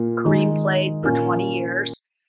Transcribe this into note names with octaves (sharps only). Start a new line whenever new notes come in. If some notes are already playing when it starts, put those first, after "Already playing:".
Already playing: A#2 A#3 F4
D#3 G#3 D#4
A#2 A#3 C#4 F4